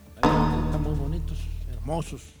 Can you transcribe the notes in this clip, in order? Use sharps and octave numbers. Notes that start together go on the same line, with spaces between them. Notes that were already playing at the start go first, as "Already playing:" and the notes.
D#1 D3 D#3 A3 A#3 D#4